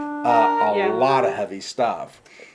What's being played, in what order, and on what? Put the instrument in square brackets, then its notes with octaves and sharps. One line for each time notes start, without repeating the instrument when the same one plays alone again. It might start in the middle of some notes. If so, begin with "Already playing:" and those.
Already playing: [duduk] D4
[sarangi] A#4
[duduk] F#4
G4